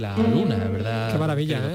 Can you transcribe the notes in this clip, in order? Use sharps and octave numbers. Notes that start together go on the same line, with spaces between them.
A3 A#3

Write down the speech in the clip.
la luna, ¿verdad? Qué maravilla, querido ¿eh?